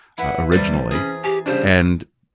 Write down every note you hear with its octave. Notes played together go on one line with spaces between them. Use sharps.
E4 B4 F#5
E2 C3 G3 A6
C#4 G#4 B5
G4 G#5
C#3 G3 D4 C5